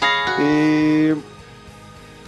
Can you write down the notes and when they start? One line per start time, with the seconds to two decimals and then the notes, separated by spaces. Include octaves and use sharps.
0.02 G#4 C#5 F5 B5 A#6
0.27 F#4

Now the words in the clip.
Eh,